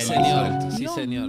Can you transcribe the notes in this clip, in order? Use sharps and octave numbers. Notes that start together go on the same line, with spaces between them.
F5
C#3 F#3 F#5